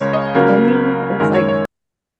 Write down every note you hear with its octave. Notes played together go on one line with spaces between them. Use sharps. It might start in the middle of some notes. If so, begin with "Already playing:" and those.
Already playing: C#2 C#3 G#3 A#4 C#5
D#5
C#2 C#3 F#3 A#3 A#4
F#2 D#3 G#3 A#4
C#5
C#5